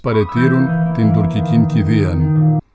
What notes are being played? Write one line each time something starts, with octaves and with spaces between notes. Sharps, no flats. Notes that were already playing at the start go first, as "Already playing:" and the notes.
B5
C#6
D#6
E6
E3 G6
A#3
E3
A#3
E3
A#3
D#3
D#3
D#3
D#3
D#3
D#3
A#2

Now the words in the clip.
παρετήρουν την τουρκικήν κηδείαν.